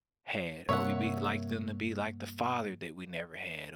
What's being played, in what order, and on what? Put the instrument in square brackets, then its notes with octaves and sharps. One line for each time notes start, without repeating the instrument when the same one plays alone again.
[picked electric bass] G2 C3 A#3 [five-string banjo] C#5 E5 F#5